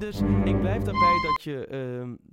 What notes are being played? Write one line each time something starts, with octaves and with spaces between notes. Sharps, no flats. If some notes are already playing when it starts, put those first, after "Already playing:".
G#1 G2
C6